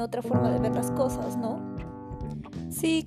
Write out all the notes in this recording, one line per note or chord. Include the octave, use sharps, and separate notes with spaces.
A#3
B2 B3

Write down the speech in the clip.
otra forma de ver las cosas, ¿no? Sí,